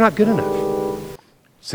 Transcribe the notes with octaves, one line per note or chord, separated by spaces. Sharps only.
C2 D3 D#3 G#3 G4 B4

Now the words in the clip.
not good enough. It's